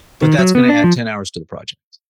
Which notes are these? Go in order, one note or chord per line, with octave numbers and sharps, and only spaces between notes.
D#3
F#3
B3
D4
F3